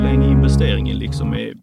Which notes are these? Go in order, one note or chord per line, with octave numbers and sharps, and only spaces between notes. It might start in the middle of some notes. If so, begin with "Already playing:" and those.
Already playing: C#2 C#3 G#3
D#2 C#3